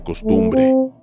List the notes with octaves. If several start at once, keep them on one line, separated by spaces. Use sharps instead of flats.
A3
C4